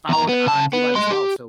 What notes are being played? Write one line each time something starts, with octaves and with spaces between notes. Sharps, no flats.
E2 A#5
B3
C#3 A5
B3
D#5 C6
G4